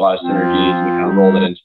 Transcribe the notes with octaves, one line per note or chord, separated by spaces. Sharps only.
F3 C4 F4
G3 D#4 G4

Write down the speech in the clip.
lot of synergies and kind of roll that into